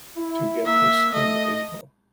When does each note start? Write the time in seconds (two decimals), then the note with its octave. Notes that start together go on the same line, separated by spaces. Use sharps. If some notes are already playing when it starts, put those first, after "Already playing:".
0.17 E4
0.66 A#3 E5
1.13 A3 D#5